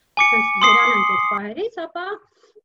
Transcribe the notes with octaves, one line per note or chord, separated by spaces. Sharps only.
G#5 D6 C#7
C6 D#6 C7